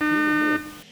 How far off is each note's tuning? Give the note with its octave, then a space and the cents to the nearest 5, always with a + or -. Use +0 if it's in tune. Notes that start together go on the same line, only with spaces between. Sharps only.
D#4 -45